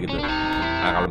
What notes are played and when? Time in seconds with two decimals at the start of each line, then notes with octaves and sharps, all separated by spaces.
0.09 C#4
0.19 B2 D4
0.28 C3 D#4
0.62 E4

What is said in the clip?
gitu. Nah kalau